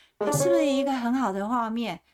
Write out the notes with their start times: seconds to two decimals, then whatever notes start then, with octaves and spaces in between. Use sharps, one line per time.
0.21 G#3
0.27 D4
0.34 C#3
0.40 C#4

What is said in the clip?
他是不是一个很好的画面？